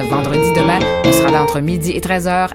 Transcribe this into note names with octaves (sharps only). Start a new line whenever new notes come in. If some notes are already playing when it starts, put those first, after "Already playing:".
Already playing: G#4
E3 G3 C#4
G#2 A#4
E3 G3 C#4
F2 C5
C#3 E3 C5
F2 A#4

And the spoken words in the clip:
Vendredi demain, on sera là entre midi et 13h.